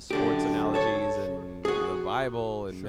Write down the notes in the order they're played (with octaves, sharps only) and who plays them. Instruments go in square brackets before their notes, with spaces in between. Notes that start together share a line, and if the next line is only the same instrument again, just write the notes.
[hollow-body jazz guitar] F#2 D3 G4
A4 C#5 A5
F#4 G#4